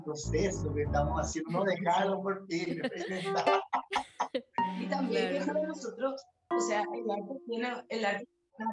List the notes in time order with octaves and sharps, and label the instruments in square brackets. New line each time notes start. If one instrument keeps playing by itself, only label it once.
[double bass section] A#1
G1
D2
[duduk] G4
[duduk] G4 [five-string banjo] D5 F5 A5
[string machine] F#3 D4 G4 [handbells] A#5
[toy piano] D4 F4 F5 C6 D6